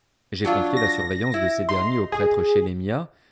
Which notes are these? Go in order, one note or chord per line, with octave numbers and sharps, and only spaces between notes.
F#3 D4 F4
A#6
E4
D#4 C6
G#4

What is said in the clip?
J'ai confié la surveillance de ces derniers au prêtre Shélémia,